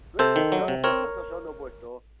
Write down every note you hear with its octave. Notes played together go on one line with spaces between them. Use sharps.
C3 A4 C5
D#3
F#3
C3
C4 A#4 C#5